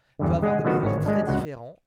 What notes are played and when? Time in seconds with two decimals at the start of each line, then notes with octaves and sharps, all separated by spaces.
0.19 E2 G2 D3
0.42 G#3 G#4 D#5 F#5
0.65 D3 D#3 F3 B3 F#4
0.83 G#1 C#5
1.06 G#3 D4
1.27 C#2 F#4 F#5